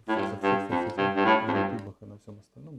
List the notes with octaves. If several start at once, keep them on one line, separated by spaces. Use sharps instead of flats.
A2
G2
G2
F2
G2
G2
A2
F2
G2